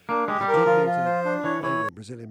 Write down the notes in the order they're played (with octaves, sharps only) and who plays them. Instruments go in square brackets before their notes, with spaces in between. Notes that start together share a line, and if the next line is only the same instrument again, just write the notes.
[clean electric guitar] A#3 [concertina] D4
[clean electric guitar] G#3 [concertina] G4
[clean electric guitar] G3
[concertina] A#4
[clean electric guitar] F3
[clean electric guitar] F3 [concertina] F4
[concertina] F4
C5
D4
[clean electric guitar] E3 [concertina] C#5
[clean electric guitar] E3 [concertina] C#5